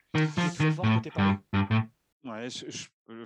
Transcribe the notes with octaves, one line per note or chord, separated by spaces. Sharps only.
D#3
F3
D#3
A2
G2
G2
A2